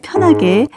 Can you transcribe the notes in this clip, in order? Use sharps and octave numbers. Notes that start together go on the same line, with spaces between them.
G#2